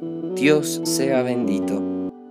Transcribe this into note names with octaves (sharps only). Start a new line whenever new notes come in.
E3
E3
F#3
E3
E3
B2
F#2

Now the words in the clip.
Dios sea bendito.